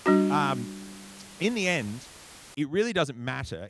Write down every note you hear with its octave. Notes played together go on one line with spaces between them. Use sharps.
G3 D4 F#4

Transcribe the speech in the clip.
Um, in the end, it really doesn't matter.